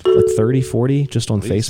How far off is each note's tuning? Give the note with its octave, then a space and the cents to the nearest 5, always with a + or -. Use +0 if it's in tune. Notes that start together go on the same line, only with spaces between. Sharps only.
F#4 +0 A4 -10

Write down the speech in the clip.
like 30, 40 just on Please.